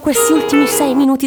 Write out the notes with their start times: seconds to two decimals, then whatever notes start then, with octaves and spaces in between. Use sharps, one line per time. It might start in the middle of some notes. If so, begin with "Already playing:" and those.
0.15 E2 C3 E3 G#4 A#4
0.35 G#4 A#4
0.52 A4 B4
0.72 G#4 A#4